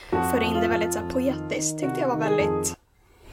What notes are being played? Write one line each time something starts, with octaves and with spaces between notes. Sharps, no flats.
F2 F#4
F2
F4
F2
F2
D#3
D#3
C3 F#4
D#3
G#4
F2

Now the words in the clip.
för in det väldigt så här, poetiskt. Tyckte jag var väldigt